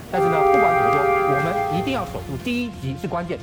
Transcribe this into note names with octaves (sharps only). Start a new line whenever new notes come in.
G4 G#4 F5 G5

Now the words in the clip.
但是呢，不管怎么说，我们一定要守住第一集是关键。